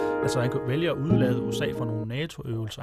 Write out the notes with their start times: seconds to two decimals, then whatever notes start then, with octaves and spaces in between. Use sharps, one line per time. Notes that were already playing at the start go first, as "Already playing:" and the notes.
Already playing: D#4 F4 G#4 A#4
0.23 G#4
1.10 A#2 G#3 C4 G#4
1.31 A#4
1.48 A#4
1.53 G#4
1.75 D#4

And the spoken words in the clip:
Altså han kan vælge at udlade USA for nogle NATO-øvelser.